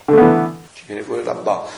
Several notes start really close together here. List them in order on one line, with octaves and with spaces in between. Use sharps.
D3 A3 B3 E3